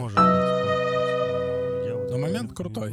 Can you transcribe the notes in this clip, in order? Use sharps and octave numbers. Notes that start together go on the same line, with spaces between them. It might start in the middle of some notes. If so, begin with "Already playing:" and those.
C3 F#3 B4 D#5 E6